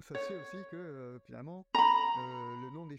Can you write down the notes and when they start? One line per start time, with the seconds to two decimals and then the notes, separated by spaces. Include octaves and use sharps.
0.15 C#5
1.75 A#5 B5